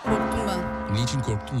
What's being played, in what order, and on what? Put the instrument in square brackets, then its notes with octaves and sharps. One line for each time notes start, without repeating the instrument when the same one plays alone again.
[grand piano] C#2 C#3 A3 C4